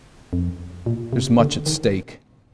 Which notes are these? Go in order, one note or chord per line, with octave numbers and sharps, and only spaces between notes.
F2
A#2
C3
D3
D#3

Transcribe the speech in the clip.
There's much at stake.